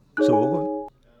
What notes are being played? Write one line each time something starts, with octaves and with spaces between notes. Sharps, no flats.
D#4 G#4 C#5 F#6
G#5